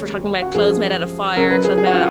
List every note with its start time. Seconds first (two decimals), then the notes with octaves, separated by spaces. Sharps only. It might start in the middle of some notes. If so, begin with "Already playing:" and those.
Already playing: D#2 C#3 G#3 C#5
0.42 F#4
0.54 F#2 F3 G#3 G#4
1.36 C#2 C#3 F#3 A#4
1.50 B4
1.64 G#4
1.78 G#4
1.86 F#4
1.94 F4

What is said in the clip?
We're talking about clothes made out of fire, clothes made out of